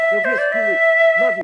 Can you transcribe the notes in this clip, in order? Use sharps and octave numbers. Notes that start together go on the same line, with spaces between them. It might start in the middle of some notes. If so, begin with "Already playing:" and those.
Already playing: E5
C5
D5
E5